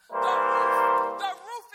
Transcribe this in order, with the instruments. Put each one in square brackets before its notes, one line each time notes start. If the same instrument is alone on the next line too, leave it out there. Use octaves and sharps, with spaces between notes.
[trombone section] E3 G3 A#3 E4 A#4 C5